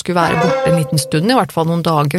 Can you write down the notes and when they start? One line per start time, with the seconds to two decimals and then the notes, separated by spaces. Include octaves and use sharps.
0.21 E4
0.28 F#4
0.34 A#3
0.41 B4
0.47 C4